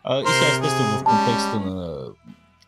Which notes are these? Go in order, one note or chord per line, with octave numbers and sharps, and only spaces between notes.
C3 A#4 C5 C6
G#4
G3 G#3 C#4 A5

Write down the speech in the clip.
и сега естествено в контекста на